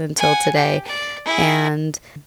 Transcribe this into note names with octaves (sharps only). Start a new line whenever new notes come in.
F#5 G#5
G4
D5
E4 G#4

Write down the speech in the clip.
until today and